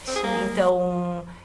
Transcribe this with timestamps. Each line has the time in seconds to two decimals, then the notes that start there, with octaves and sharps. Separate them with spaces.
0.08 C4
0.16 G#4
0.24 A#3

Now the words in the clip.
Sim. Então,